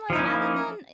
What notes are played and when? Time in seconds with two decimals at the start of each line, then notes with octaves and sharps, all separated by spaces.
0.10 F3
0.13 D#4
0.16 E4
0.19 C#4
0.22 A#3